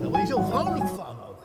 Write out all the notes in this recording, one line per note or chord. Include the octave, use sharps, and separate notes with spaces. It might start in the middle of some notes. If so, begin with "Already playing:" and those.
Already playing: B1 A2 F#3
G#5
G#1 G#2 F#3 F#5
F5
F#5
F#3 G#5